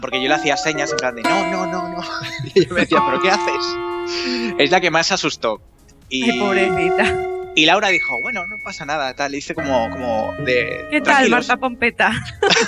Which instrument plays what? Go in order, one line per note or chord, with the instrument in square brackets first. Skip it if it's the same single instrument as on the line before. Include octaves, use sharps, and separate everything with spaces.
[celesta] D5 G5 D6
D4 E4 F5 F#5 G6
C#5 F#5
F6
E4 G4 D#5 B6
A#4 D5 D6 F#6
[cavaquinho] E4 F5
[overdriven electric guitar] F4 [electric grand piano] A5 C#6 D#6
[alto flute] F#4 [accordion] F5
[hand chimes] C#7
[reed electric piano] F2 C#4 [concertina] D#5 [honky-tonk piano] E5 G6 B6
[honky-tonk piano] D3
[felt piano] G#3 C4 [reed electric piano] C#4 D5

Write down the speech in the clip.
Porque yo le hacía señas en plan de no, no, no, no. Y yo me decía, ¿pero qué haces? Es la que más asustó. Y, Ay, pobrecita. y Laura dijo, bueno, no pasa nada, tal. Le hice como, como de. ¿Qué tal. Marta Pompeta?